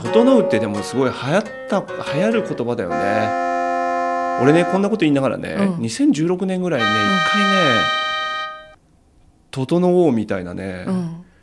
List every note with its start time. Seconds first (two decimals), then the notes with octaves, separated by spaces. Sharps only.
0.05 F#3 C#4 D4 G#4
0.74 D#3 F#4 A4 A#4
1.46 C4
1.88 F#3 D#4 C5
2.06 G#3 A3 C#4 A#4
2.31 B2 E3 G3
2.90 C4 F4
6.78 D#5 G5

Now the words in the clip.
整うってでもすごい流行った流行る言葉だよね 俺ねこんなこと言いながらね、うん2016年ぐらいにねうん一回ね「整おう」みたいなね、うん。